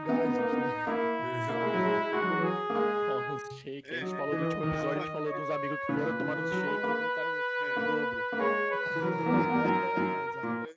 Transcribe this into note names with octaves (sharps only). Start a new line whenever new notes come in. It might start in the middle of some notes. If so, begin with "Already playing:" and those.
Already playing: D#4
B3
B3
A#3
B3
A#3 E4
A#3
G#3
F#3
G#3
G#3 F#4
F#3
E3
F#3
G#4
A#3
G#3
F#3 D#5
E3
D#3
C#5
C#3 B4
A#2
C#3
E3
F#3
G#3
A#3
A#3
A#3
G#3 C#5
B4
E3
F#3 A#4
E3
E2
F#2
E2
F#2
F#2
A#4
A#2